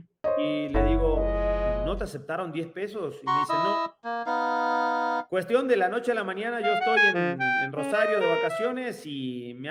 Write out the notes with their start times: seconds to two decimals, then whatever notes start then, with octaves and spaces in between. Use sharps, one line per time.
0.24 C5 C#5 D#5
0.74 F#1 E4 C#5 F#5
1.15 F3 G#3 D#5
3.27 F#4 A#5 C6 C#6
3.49 E4 D#5 E6
4.04 A#3
4.26 B3 D#4 F5
6.63 F5
6.81 F#5
6.97 G#5
7.14 F3
7.40 G5
7.74 C#4
7.93 D#5
8.20 A#4
8.49 E5